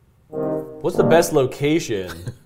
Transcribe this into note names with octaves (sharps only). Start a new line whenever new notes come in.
C2 C3 D#3
G#1 G2 D#3 G3 A#3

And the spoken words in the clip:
What's the best location?